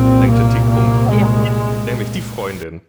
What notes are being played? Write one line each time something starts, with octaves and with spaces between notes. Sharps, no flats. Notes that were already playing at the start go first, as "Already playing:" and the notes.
Already playing: C2 A#2 C4
A#3
A#3
G#3